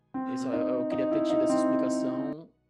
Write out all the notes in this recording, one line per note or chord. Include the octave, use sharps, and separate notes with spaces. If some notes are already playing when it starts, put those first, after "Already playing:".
C4
D#4
D#4
E4
D#4
C4